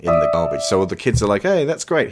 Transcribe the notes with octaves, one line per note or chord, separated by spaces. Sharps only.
D5 E5 D#6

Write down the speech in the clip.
in the garbage. So the kids are like, "Hey, that's great.